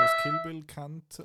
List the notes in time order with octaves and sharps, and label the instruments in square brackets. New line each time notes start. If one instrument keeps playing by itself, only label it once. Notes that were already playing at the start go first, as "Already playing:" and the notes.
Already playing: [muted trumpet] E5